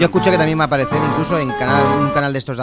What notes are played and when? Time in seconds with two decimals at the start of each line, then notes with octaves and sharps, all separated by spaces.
0.15 A2 F#3 A3
0.81 D4
0.91 A2 F3 G#3 B3 C#4
1.10 D4
1.30 C#4
1.49 G#4
1.67 G#2 G#3 B3 D4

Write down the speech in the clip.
Yo escucho que también va a aparecer incluso en canal, un canal de estos de